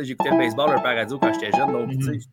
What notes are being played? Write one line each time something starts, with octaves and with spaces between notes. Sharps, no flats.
A5
E4 G#5
G#5
A4 A5
E4 A5
G#5
A4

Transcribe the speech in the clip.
J'écoutais le baseball un peu à radio quand j'étais jeune. Donc, mm-hmm.